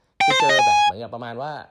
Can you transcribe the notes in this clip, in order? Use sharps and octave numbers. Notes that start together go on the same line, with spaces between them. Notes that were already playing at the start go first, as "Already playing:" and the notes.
G5
C5
A5
D#5
G#5